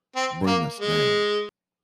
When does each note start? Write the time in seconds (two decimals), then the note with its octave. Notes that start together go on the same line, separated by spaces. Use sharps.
0.16 C4
0.47 A#3
0.80 G#3